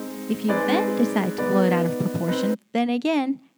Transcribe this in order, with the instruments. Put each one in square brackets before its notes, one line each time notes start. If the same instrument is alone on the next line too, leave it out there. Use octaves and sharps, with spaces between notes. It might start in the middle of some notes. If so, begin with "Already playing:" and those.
Already playing: [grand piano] G#3 C4 D#4
G#3 C4 D#4 B4 D5
B3 D#4 B4 D5
C4 D#4 B4 D#5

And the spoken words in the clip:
If you then decide to blow it out of proportion, then again,